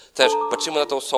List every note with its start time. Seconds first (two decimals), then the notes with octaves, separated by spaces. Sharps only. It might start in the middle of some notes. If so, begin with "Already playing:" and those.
0.22 D4 A4 C5 A5
0.32 A#5
0.41 D6
0.51 D4 G4 A#4
0.79 F4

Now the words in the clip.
Też patrzymy na tą,